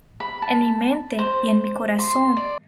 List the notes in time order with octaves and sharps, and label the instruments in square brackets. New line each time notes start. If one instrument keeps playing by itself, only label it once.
[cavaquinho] B5
A5
C5
C6
D5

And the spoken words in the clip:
En mi mente y en mi corazón